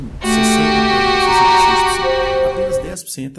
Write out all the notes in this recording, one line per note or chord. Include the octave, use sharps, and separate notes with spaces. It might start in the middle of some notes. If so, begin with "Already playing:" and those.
A3 F#4 G4
A#5
C5